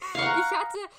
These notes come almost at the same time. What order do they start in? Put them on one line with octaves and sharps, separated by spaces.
F5 C#6 F#5 A#5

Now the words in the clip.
Ich hatte